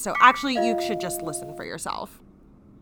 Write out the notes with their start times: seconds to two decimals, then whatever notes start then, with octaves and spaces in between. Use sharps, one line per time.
0.15 D6 B6 C#7
0.55 F4 D#5 F5